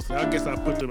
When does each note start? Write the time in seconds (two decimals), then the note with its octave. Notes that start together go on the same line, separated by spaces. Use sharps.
0.10 F4
0.22 D#2 D4 E4
0.66 D3 D#4